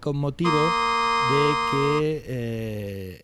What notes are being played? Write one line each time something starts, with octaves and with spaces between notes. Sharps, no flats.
A#3 C6 D#6